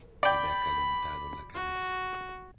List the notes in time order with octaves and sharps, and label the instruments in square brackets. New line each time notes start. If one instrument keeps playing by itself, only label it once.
[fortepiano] D5 G5 [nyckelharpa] B5
[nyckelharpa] F#4